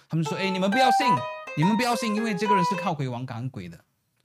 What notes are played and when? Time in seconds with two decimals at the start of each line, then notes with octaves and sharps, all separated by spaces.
0.25 A4
0.72 G5
1.01 B3
1.17 D#5
1.47 C5
1.62 A#5
1.92 C5
2.17 G#4
2.45 B4
2.74 C5